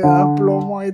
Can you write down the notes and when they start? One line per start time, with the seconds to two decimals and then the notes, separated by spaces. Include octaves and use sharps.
0.03 D3